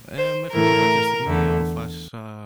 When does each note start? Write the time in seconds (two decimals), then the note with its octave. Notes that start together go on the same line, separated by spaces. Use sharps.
0.18 C5
0.54 A2 E3 A3 A#4
1.25 E2 D3 A3